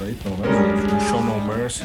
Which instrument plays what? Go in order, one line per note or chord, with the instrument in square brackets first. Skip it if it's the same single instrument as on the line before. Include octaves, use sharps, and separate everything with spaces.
[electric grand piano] G3 G#3 [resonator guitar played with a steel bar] C#4 A#4 [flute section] D4 G#4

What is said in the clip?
aí, pelo menos, o, Show No Mercy